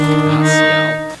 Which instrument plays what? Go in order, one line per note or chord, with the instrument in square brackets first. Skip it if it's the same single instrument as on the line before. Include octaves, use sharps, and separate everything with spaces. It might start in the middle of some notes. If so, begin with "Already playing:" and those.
Already playing: [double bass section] D#3 [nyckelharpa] D4
[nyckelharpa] D#4